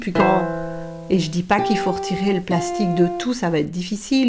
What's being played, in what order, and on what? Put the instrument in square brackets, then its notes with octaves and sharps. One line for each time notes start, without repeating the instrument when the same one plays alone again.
[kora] E3 C5
[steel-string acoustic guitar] G4
F4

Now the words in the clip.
Puis quand et je dis pas qu'il faut retirer le plastique de tout, ça va être difficile.